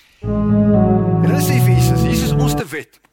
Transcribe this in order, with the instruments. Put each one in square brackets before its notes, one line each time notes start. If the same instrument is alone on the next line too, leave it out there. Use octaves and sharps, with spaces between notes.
[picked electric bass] A1 [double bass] G#3
[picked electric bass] A2
[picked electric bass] A1 [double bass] F#3
[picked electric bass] E3
D4
B2
[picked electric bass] C#2 [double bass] E3
[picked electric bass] A3
[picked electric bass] G#1 [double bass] D3